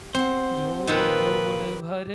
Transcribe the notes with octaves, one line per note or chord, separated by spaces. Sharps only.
C4 C5 F#5
A#2 D#3 B3 C4 F4 A#4 B4